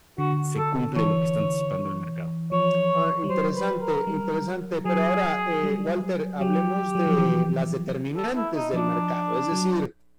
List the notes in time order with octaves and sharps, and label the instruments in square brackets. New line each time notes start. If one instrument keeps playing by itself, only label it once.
[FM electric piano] D3 [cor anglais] F#4
[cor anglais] A4
[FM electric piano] E3 [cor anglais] C#5
[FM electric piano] F3 [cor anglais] C#5
[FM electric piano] G3
[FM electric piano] F#3 [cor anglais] C5
[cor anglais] B4
A#4
[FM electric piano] G3
[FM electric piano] F#3 [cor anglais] G#4
[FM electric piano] G3
[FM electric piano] F#3 [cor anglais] G4
[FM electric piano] F#3
F3
E3
[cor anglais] A4
E4
D#4
[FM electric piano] F3 [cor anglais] D4
[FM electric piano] F#3